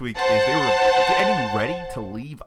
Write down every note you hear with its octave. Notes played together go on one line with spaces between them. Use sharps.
C5 F#5 A5